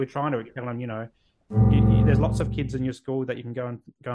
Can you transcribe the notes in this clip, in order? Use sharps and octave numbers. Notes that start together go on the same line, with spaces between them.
C2 A2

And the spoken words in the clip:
we're trying to tell him you know you, you, there's lots of kids in your school that you can go and go